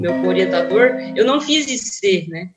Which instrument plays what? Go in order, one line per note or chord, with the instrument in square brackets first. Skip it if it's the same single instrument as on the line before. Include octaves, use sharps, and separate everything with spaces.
[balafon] F3 C4 C5 E5
A#4 C#5
F3 C4 A#4 C#5
C5 E5
F3 G#3 C4 C5 E5
F3 G#3 C4